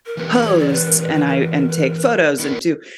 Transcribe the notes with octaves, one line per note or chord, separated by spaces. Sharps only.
A#4
E3 A#3 C#4 G4 B4
B4
C#5
D5
C#5
B4
A#4
B4
B4
A#4
B4
A#4
B4
A#4
B4
A#4
B3 E4 A#4 B4 D5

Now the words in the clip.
pose and I and take photos and do